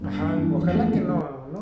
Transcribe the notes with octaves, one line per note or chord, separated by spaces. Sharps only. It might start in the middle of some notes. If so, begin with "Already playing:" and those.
G2
G2
E3
F2
A3
D3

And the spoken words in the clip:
Ajá, ojalá que no, ¿no?